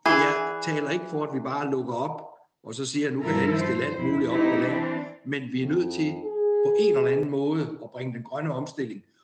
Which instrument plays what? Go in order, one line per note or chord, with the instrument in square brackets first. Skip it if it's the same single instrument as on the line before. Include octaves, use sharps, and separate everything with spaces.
[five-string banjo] E3 G#4
[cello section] G2 F3 E4 F4 A4 A#4
C5
F2 E4
G#3 C4 D#4 E4 G4
E3 C4 D4 C5
[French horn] F2
G#4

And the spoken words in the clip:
jeg taler ikke for, at vi bare lukker op, og så siger, at nu kan alle stille alt muligt op på land. Men vi er nødt til på en eller anden måde at bringe den grønne omstilling